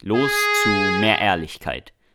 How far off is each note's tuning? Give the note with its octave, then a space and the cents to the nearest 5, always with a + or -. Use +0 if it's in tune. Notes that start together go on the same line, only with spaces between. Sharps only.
G#4 +0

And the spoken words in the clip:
Los zu mehr Ehrlichkeit.